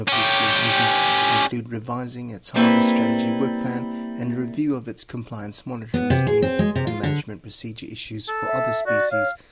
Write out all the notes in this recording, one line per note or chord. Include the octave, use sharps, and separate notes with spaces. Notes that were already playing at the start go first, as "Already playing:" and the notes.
C#4 G4
G3 A#3 C4 E4 B4
B3
C3
G#4
C4
G#3
C3
F4
D3
A4
E5
F#4 D5
C#5 F5